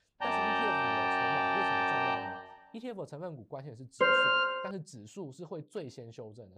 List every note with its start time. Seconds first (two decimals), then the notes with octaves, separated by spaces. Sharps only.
0.21 F#2 D5 G5 A5 A#5 G6
4.00 C5 F6